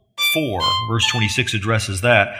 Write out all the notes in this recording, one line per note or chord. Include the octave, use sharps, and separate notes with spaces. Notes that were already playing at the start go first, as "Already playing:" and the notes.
D6
C6
A5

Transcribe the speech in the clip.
for? Verse 26 addresses that.